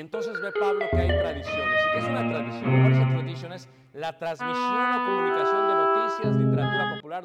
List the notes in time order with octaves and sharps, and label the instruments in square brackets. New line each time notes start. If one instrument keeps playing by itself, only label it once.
[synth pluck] A#4
F6
G#4
E5
E2
D5
[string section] D#5
A#2
C3
[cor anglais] B3
[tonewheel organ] G4
[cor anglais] E4
[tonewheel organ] C3 G#3
[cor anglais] G#4 [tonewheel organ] G#6